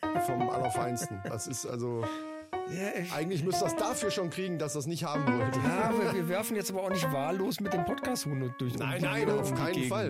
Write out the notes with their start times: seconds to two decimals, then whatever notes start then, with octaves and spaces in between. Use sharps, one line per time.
0.03 D#4 D#5
0.15 F4 F5
0.28 F4 F5
0.40 F#4 F#5
0.54 F5
0.65 F#5
0.75 F4 F5
2.03 D#4 D#5
2.53 F#4 F#5
3.53 F4 F5
3.65 E4 E5
3.77 D#4 D#5
3.90 D4 D5
4.02 D4 D5
5.14 C#4 C#5
5.27 B3 B4
5.40 C4 C5
5.52 C4 C5
5.64 B3 B4
5.77 A3 A4
5.90 A#3 A#4
6.91 C#5
7.02 C4 C5
7.65 D4 D5
7.72 F#5
7.78 F4 F5
7.89 C#4 C#5
8.02 C#4 C#5
9.02 C#4 C#5
9.20 A4
9.27 G#3 G#4
9.39 G3 G4
9.52 E4